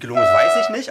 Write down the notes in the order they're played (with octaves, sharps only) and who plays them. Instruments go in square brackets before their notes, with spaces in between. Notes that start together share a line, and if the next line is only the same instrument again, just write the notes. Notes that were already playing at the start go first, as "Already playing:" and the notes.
[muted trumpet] E5